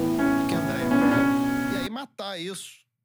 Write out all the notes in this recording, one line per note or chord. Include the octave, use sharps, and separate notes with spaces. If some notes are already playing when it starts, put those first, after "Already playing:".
Already playing: A2 E3 B3
C#4
A2 E3
B3
C#4
B3 D4
B2 C#4